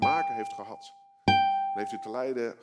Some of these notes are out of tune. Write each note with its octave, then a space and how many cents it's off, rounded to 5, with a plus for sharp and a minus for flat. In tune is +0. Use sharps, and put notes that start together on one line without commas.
G5 +20
G5 +0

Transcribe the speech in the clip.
maken heeft gehad. En heeft hij te lijden